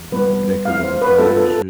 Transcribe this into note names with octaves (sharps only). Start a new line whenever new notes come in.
G3 B3 E4 B4
A3 C4 E4 F5
C5
B4
B3 F4 A4
A4